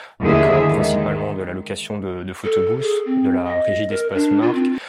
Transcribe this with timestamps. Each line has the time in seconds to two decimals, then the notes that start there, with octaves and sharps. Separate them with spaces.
0.21 D#2 D3 A#3 E4 G#4 E5
0.70 D#3 G#3
2.44 A4
2.83 G#4
3.05 C4
3.47 D#5
3.90 A#4
4.15 D4
4.42 F4
4.54 C4